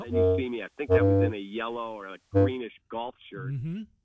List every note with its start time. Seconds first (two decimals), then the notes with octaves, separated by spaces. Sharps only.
0.09 F#2
0.90 F#2
0.98 G2
2.35 G2